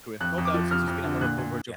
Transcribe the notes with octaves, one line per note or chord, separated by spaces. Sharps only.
F2 F#6
F2
D6
F3
F2 F6
F2
D3
A#2 F#6
A#2